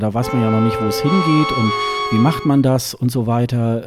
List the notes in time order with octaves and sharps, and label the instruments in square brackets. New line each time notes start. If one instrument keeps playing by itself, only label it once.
[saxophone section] C4 C#4 A4
[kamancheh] C#6
[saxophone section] F#4 G#4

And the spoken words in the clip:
Da weiß man ja noch nicht, wo es hingeht und wie macht man das und so weiter.